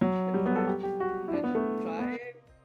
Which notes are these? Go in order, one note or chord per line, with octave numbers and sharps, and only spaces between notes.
F#3
G3
B3
A4
G4
G4
F#4
E4
D4
B3
A3
B3